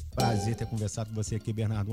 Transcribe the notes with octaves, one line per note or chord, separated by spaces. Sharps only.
G5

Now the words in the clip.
Prazer ter conversado com você aqui, Bernardo.